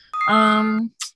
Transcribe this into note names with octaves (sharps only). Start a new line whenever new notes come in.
D#6
C7
F6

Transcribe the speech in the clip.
Um,